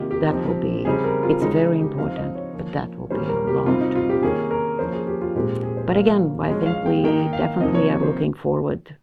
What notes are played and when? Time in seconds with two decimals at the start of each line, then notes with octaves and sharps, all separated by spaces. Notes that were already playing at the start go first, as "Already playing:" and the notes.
Already playing: C3 D#3 A#3 D#4 F4 G4
0.11 G4
0.30 F3 C4 D#4
0.85 C#3 G3 C4 D#4 G#4
1.04 A#4
1.23 F4
1.42 C#3 G#3 D#4
1.80 G4
1.97 F3 C4 D#4 F5
2.17 D#5
2.35 C#5
2.54 F3 A#3 C#4
3.10 D#3 G3 A#3 C#4 C5
3.29 A#4
3.47 G4
3.66 C3 G3 C4 D#4 F4
3.81 D#4
3.95 F4
4.09 G4
4.22 D#3 A#3 C#4 G#4
4.51 A#4
4.79 F3 A#3 C#4 C5
4.93 G#4
5.07 G4
5.22 F4
5.35 A#2 G#3 C4 D#4 G4
5.63 G#4
5.77 C5
5.92 F3 A#3 C#4 F5
6.47 F3 G#3 C#4 D#5
6.66 F5
6.86 G5
7.04 D#3 A#3 D#4 G5
7.33 F5
7.60 C3 F3 A#3 D#4 D#5
7.75 C#5
8.03 C5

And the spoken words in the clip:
that will be, it's very important, but that will be a long term reform. But again, I think we definitely are looking forward